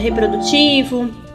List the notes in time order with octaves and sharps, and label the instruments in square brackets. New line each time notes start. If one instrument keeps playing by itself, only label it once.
[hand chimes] A3 F4 F5 G5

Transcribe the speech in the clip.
reprodutivo.